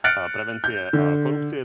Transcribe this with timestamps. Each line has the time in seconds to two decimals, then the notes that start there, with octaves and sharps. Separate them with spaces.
0.04 F6 F#6 A6 C#7 D7
0.64 G6
0.93 D3